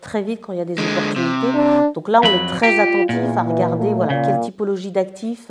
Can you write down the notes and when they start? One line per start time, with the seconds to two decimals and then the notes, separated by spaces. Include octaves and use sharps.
0.78 D3 G#3
1.16 C3
1.54 D4
2.23 F2 F#3 B5
2.63 F4 G4
3.09 E2 A#2
3.42 E3
3.78 A3 A#3
4.10 A#2 C#3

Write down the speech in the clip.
très vite quand il y a des opportunités. Donc là, on est très attentif à regarder voilà, quelle typologie d'actifs.